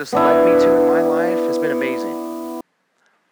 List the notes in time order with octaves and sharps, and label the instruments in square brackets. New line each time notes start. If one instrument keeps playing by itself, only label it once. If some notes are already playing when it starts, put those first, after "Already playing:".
[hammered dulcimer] B3 D4 E4